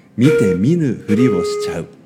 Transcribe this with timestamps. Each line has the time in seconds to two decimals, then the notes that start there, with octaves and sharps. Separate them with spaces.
0.24 A#4
1.09 A#4
1.17 G#4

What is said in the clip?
見て見ぬふりをしちゃう。